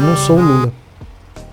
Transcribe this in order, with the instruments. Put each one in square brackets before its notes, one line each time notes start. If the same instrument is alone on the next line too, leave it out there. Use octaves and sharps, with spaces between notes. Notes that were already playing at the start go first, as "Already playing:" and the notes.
Already playing: [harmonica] G3 [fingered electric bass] C#4
[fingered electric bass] C#3
[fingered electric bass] C#3 [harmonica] G#3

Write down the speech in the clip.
não sou o Lula.